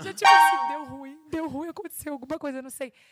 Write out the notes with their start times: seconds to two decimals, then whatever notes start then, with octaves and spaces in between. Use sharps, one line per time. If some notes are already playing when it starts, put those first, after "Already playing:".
0.25 G5 A#5 C#6 G6